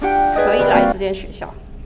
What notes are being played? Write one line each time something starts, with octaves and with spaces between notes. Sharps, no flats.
D4 F4 G4 F#5 G5
G#4 B4 D5 D#5
C3 E3 A#4 B4 G5 B5
G3 A#3 C4 F#4 D5 F5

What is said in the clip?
可以来这间学校。